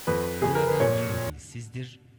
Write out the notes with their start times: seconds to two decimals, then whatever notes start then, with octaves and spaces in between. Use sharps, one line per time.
0.07 F2 B4
0.42 F2 G#4
0.55 A#4
0.67 B4
0.80 A#2 C#5